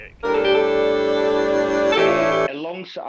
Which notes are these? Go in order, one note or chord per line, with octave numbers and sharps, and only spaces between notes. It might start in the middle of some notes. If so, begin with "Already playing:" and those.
A2 G3 D4 A#4
A4
G4
A4
A4
A2 E3 A3 D4 G4
F4
E4
G4